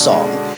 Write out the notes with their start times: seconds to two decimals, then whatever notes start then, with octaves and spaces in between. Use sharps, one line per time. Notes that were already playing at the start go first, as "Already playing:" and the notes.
Already playing: C#2 B2 D3 C#4 D4
0.12 G#3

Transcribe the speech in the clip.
song.